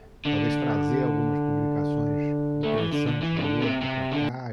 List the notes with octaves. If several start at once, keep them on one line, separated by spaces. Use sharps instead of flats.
D3
A3
E3
D3
D3
E3
C3
D3
C3
C3
D3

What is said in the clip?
Talvez trazer algumas publicações interessantes do outro para cá.